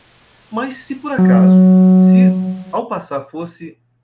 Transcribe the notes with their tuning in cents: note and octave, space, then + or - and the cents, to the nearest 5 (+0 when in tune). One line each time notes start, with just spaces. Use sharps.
F#3 +5